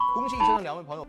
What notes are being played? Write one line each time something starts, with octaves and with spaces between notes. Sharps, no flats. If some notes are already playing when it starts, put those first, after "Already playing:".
Already playing: B5 C#6
D#4 A5 B5